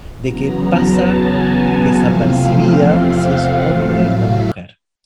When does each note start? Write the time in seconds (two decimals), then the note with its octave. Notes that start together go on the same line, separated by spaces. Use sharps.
0.23 E2 C#3 F#3 B3 A#5
0.65 A5
1.07 G#5
1.48 F#5
1.90 E2 C3 F3 A3 C4 F5
3.16 F#5
3.58 A2 F#3 A3 F5
4.01 E5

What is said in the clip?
de que pasa desapercibida si es hombre o mujer.